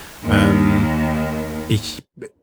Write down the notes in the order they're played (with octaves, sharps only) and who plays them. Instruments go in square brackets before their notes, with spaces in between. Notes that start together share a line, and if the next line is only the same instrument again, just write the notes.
[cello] D#2 D#3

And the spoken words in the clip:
Ähm, ich